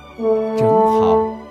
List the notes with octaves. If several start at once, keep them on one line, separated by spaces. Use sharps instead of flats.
A3